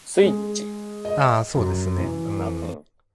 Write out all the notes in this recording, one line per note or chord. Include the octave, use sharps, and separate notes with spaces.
G#3
D#5
F#2
E3